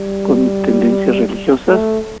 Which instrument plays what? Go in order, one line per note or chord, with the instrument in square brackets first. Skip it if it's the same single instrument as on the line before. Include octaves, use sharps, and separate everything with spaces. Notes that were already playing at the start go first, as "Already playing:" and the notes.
Already playing: [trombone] G3
A3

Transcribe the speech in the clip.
con tendencias religiosas,